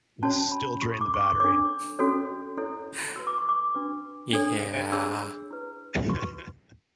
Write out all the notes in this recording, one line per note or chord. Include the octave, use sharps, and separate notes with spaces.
C#4 F#4 C#5 A5
B5
F#4 A4 C#5 C#6
D6
C#6
D6
D4 A4 C#5 D6
C#4 F#4 A4 C#5
E4 A4 C#5
F#4 B4 E6
D6
C#6
D6
D4 F#4 B4
D4 A4 C#5
D4 G#4 C#5 E6
E4 B4
F#4 B4 C#6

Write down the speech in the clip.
will still drain the battery. Yeah. I'm